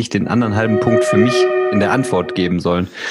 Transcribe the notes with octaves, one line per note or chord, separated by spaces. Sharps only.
F#4 D#5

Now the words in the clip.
ich den anderen halben Punkt für mich in der Antwort geben sollen.